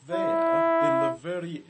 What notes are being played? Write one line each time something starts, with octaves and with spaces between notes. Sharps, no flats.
E4